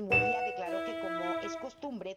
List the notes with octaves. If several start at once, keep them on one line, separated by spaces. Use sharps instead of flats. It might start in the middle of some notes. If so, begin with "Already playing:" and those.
B4 F#5 E7
E4